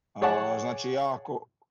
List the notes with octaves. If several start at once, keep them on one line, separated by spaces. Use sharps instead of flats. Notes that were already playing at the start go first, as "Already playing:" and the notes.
G#4 C#5 D5 F#5 A5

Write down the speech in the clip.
znači, jako,